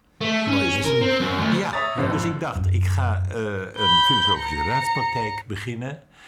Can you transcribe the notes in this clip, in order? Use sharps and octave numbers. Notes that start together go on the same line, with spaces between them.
A3
C#4
A#4
C4
F#2
D2
C#5 E5 A#5 D#6 A6
G#1 F2 D3
F#2
B5 G6
A#5 C#7